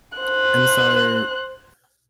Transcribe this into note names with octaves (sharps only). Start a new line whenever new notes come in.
C5 F#6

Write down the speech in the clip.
and so